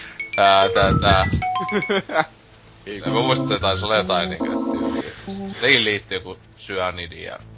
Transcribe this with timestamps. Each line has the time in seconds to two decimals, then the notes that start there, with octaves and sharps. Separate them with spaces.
0.20 C#7
0.33 D7
0.46 A6
0.62 A#4
0.75 D#6
0.91 E6
1.09 G#6
1.23 B6
1.42 F#5
1.55 C6
1.69 C#7
1.82 C#7
3.06 C#3 C4 E4
3.61 F#2 F6
3.96 F#3
4.40 A#3 C4 C#4 E4
5.27 G3